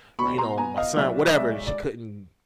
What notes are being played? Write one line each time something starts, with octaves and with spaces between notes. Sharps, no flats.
B2 B5 C#6
A#5 C6
B3 G#5 A#5
D#5 F5
B1 D5 E5
D#5
G#3 D5 E5
D5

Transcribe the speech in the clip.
right. you know, my son, whatever, she couldn't